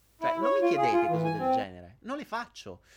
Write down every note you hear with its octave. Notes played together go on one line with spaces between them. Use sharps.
E4
C#5
F4
G#4
F4
E3
G#5
C4